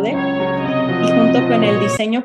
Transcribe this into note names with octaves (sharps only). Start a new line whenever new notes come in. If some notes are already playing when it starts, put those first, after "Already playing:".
Already playing: C#3 F#3
C#2 C#5
C#3 F#3
C3 D#5
F3 C4 F#4
C3
F3 C4 F#4
A#2 C#5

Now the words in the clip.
de y junto con el diseño